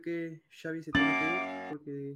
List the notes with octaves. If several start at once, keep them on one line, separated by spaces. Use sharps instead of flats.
F#2 A#3 C#4 D6 A6 F#7